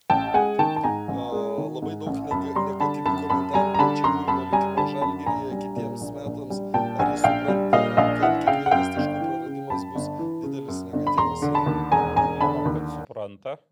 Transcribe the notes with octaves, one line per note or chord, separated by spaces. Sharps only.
A1 G5 A5
G#3 F#5 G#5
D#3 G5 A5
A5
G#2 G#5 A#5
A1
G#3
D#3
G#2
A1
F#2 A5 B5
G3 A#5 C6
D3 A5 B5
F#2 A5 B5
F#2 A5 B5
G3 G#5 A#5
A#5
D3 A5 B5
F#2 A#5 C6
F#2 A5 B5
G3 G#5 A#5
D3 A5 B5
F#2 A5 B5
A#1 G#5 A#5
G3
A#2
A#1
A#1
G3
A#2 G5 A5
A#1 F#5 G#5
A#1 F5 G5
G3
A#2 D#5 F5
A#1 D#5 F5
E3 E5 F#5
C#3 F5 G5
F#5
F#2 F5 G5
G1
E3
C#3
F#2 A5 B5
G1
E3
C#3
F#2
G1
B5
E1 A#5 C6
D3
A5 B5
D#2
E1 G#5 A#5
E1 G#5 A#5
D3 A5 B5
D#2